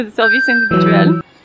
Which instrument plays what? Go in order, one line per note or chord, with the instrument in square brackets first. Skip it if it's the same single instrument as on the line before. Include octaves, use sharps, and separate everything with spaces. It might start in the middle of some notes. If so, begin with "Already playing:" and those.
[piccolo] G6
[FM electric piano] E3 F#3 [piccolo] E6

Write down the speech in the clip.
de service individuel.